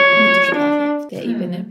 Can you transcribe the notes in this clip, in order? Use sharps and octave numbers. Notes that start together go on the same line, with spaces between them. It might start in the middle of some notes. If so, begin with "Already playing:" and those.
Already playing: C#5
D4